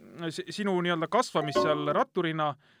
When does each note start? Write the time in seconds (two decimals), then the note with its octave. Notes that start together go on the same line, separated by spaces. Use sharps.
1.41 F5
1.55 C#4 D4 F#4 A#5